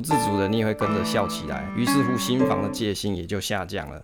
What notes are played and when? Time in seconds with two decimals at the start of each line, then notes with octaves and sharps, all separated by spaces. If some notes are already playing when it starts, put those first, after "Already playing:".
0.11 D4 A4 A5
0.81 E3 A3 D6 E6
1.48 G3
1.87 C#4
2.39 D3 C4 A4 C#5